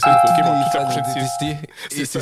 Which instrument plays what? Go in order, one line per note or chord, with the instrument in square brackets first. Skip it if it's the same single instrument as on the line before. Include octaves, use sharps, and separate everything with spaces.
[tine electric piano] F5 G5 G#5 E6